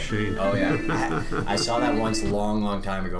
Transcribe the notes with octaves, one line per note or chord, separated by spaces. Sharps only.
A3
C4
D4
E4
F4
D4
E4
E4